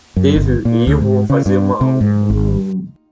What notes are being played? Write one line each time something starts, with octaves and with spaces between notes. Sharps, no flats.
F#2
G1
A#2
D2
G#2
C#3
G2
C3
G#2
G#1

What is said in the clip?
Teve, e eu vou fazer uma, um,